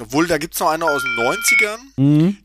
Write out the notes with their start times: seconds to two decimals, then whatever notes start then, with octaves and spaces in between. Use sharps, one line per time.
0.87 F6
1.06 D7
1.21 F6
1.48 C#7